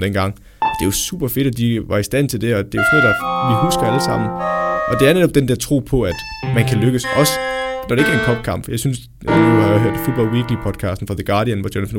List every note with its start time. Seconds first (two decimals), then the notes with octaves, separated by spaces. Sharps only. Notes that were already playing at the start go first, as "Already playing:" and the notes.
0.62 A5
2.77 E5 F5 F6
3.20 F3 C4 C#6 D#6
3.87 A#4
4.39 C#5 D#5
6.11 A5
6.43 C3
7.04 C4 G#6
7.98 A3 A#3
9.28 E3 D4 A#4